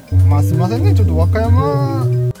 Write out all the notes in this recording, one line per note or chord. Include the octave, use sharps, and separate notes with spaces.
F#2
G2
B2
A2
G2
F#2
E2
F#2
E2
F#2
D3
C3
A2
B2